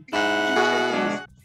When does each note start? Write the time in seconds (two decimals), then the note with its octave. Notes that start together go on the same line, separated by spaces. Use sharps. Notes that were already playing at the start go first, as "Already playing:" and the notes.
0.13 G#2 E4 F#5
0.56 B2 F#4 G#4
0.93 G#3 D4